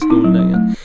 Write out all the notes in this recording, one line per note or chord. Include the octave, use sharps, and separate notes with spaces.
D#4
C4 E4
F#3
F#3
A3